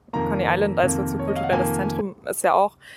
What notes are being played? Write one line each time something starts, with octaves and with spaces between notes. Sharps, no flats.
F2 C3 D#3 A#3 A#5
F2 C3 D#3 A#3
C#5
D#5
F5
F#5
F2 C3 D#3 A#3 G#5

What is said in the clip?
Coney Island als soziokulturelles Zentrum ist ja auch